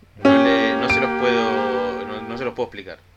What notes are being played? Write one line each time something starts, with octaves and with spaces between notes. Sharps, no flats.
A#3 C#4 G4
D7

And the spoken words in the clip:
no, le, no se los puedo no, no se los puedo explicar.